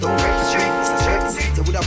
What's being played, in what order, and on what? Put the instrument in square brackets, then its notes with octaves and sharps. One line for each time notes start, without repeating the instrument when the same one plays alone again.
[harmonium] C#4 F4 A4 A#4